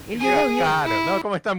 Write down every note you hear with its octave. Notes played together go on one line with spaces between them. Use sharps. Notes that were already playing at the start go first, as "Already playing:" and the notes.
G#4 G#5
E4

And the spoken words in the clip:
él llegó bien. Claro. No, ¿cómo están?